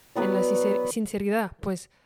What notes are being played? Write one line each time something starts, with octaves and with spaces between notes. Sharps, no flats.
F#3 B3 B4 D5